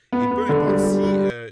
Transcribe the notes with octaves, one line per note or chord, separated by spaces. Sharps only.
B3
B3
D3
G3
G3
G3